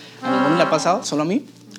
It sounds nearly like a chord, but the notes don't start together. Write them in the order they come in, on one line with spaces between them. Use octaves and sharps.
C4 C#4 G3